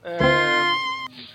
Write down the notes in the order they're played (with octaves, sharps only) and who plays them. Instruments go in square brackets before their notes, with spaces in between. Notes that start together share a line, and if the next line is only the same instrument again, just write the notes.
[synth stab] D2 C4 [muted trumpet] F4 [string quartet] C6